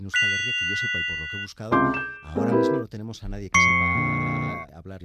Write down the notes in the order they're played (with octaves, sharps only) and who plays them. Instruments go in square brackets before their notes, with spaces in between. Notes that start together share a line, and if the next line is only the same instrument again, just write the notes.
[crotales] F#6 B6 F7
[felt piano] C#2 C3 F4 C6 D6 G6
G6 E7
G#3 A#3 C4
C4 E4 G4 A#4 B4
[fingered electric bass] F2 [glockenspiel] C#6 C7 C#7
[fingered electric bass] A#2 D3